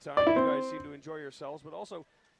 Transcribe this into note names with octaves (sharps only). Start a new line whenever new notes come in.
D5
E4
C4